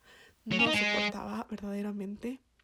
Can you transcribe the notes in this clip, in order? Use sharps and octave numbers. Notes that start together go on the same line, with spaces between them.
F#3
C#4
D#4
G#3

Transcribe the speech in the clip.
no soportaba verdaderamente.